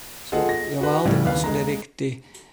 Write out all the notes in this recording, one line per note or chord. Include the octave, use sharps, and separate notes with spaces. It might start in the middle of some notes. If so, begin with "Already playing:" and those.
F4 G#4 A4 D#5 F#5
A#6
F#4 B4
A2 C#3 E3 G3
D#2 B4 F5
G#3 A#5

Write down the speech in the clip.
Så jag var aldrig någon sån där riktig